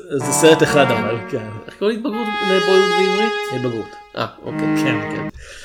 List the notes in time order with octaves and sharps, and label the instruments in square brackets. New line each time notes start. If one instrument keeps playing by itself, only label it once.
[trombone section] D3 F#3 E4
F#3 A#3
[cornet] G#4
[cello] D#3 G#3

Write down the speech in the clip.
זה סרט אחד אבל, כן. איך קוראים להתבגרות לבוירוד בעברית? התבגרות. אה, אוקיי. כן. כן.